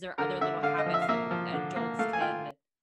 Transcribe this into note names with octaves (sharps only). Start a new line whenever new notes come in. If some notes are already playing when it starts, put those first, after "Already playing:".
D3 A#4
D3 E5
D3 F5
D#5
F3
E5
F5
A#3 E5
F3
D3
A#3
A3 F5
G#5
F4 G5